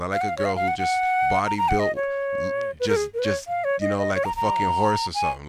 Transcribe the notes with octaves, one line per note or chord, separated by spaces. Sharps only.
F5
F#5
F5
C#5
F5
F5
F#5
F#5
A#5
A#5
F#5
D#5
C#5
B4
A#4
G#4
A#4
B4
C#5
F5
C#5
D#5
D#5
C#5
A#5
A#5
G#5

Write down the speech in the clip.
I like a girl who just body built, Yeah. just just you know like a fucking horse or something.